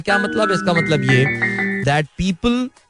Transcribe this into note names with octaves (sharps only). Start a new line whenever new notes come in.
A#3 F#6 G#6
D#4
G3 E6 F#6
G3
A#2 A#6 C7
G3
A#2 A6 B6
A#2 B6 C#7
G3 A#6 C7
G3 A6 B6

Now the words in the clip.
क्या मतलब इसका मतलब ये that people